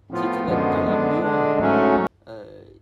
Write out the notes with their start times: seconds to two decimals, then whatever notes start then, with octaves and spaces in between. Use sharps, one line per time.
0.11 A2 F3 B3 F4
0.48 F#2 D3 F3 G#3 B3
0.85 D3 G#3 B3 D4
1.22 D3 G#3 D4
1.59 G#2 F#3 A3 C#4